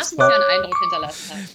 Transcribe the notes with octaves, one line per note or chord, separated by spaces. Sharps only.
C#5 D6 F#6
C#6 D6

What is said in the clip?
das muss ja einen Eindruck hinterlassen haben.